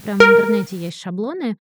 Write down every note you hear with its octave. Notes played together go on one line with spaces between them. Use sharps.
A#4